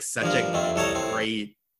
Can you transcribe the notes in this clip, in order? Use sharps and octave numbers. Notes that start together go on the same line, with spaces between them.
G2 F3 A#3
F2 A3 C4
C2 A4 C#5 A5 A#5
C4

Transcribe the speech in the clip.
such a great